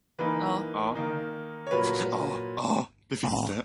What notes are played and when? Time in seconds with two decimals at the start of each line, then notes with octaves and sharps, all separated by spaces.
0.18 E3 A#3 D#4 B4
0.95 D#3 A#3 D#4
1.67 C#5
1.71 A#2 F#3 A#3 B4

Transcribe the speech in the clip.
Ja. Ja. Ja, ja, det finns det.